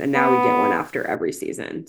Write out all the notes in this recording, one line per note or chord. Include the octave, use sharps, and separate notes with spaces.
B3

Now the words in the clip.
And now we get one after every season.